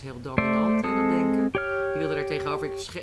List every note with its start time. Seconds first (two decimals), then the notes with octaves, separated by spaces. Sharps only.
0.38 A3 C5 D5 E5
0.84 G#3 C4 A4 A5 D#6
1.55 G4 C#5 F6